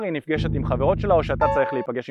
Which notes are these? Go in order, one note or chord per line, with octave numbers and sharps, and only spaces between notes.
G#1 D#2 A2
C#5 A5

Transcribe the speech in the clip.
היא נפגשת עם חברות שלה או שאתה צריך להיפגש